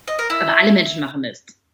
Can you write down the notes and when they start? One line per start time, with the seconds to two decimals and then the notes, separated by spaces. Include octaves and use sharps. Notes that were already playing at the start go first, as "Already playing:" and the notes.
0.08 D#5
0.19 A#4
0.30 E4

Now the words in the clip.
aber alle Menschen machen Mist.